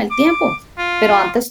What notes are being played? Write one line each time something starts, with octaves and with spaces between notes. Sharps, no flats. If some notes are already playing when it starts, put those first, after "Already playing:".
D6
F4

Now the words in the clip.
el tiempo, pero antes